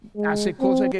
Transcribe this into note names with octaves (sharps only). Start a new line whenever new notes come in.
G#3
C4